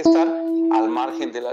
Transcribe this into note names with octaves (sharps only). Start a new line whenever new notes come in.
E4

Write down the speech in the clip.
estar al margen de la